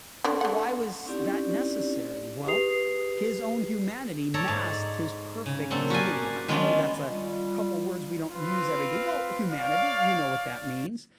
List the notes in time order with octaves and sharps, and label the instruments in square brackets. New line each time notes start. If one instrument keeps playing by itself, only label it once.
[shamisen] D3 C#4 D5
A3 F#5
[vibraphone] C4 C#4 D#4 E4 G4 D5
[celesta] G4 G#4 B4 D#6 C7 F7
[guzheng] A4 C#5 D5 A#5
G#2
C#3
F#3 A#3 C4 D4 A4
F#4 G4 A#4 D5 F5 G#5
D#3 G#3 B3 C#4 D4 F4
[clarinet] G3 [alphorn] F4
[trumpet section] C4 F4 B4 F5
C#5 D5 F5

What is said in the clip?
Why was that necessary? Well, his own humanity masked his perfect deity. I know that's a couple words we don't use every day. Well, humanity, you know what that means.